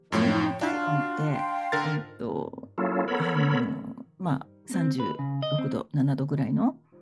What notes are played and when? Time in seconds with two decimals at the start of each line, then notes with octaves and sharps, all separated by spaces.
0.12 F#2 A2 F3 C#5 G5
0.61 D4 F4 F#4 F5
1.31 F5 G5 C6
1.72 D3 A#4 A6
2.78 F#3 A#3 C#4 E4 F4 A4
3.08 B3 A4 A#4 C#5 B5
4.74 C4
5.00 B4
5.19 C#3
5.42 D#5
5.58 C4